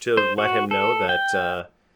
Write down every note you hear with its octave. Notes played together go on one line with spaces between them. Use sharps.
C5
F#4
A4
G5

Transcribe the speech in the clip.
to let him know that uh,